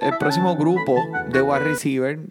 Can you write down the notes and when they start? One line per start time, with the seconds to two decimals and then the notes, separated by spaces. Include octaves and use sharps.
0.02 E4 A5
0.11 E5
0.21 C#4 F#5
0.30 A5
0.39 E3
0.58 E3
0.77 A3 B5
0.96 E3 A5
1.14 E2 F#5
1.33 E4 F#4
1.51 B3 B4